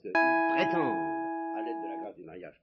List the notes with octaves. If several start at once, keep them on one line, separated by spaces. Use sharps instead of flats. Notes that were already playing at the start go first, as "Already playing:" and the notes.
E4 G#5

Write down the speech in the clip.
qu'ils prétendent, à l'aide de la grâce du mariage